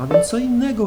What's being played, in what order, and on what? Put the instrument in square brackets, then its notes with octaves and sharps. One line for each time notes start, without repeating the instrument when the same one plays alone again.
[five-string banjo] A4 D5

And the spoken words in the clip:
a więc co innego